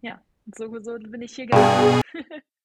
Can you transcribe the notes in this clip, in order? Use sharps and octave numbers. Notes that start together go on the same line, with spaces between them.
G2 B2 G#4